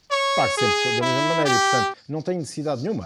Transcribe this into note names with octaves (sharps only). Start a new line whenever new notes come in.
C#5
G#4
E4
G4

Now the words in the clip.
pago sempre da mesma maneira e, portanto, não tenho necessidade nenhuma.